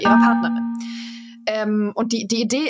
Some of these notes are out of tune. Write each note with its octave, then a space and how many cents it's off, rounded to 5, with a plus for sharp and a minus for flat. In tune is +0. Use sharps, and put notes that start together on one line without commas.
A#3 +0 A#5 +0 D6 +25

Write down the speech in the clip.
ihrer Partnerin. Ähm, und die, die Idee